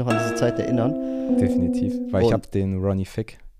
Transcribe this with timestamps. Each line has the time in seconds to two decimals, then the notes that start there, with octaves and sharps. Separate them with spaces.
0.10 A#2 E4
0.52 C4
1.29 B3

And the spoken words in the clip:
dich noch an diese Zeit erinnern? Definitiv. Weil ich Und- habe den Ronnie Fick,